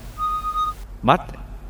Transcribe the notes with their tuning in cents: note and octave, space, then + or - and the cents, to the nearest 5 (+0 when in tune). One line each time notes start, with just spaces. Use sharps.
D#6 -5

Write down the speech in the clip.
บัต